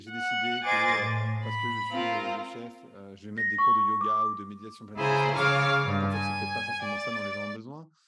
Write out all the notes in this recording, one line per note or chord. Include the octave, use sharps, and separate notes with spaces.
F#5
A#4 C5 D#5 G#5 D6 A6
A2
B5
C4 F4 A#4
A#6
C#6
D6
C#3 E4 G#4 C5 A#5
C#3 C#5 F5 D6 F6
G2
G#5
D5